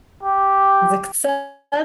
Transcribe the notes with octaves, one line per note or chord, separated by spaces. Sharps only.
G4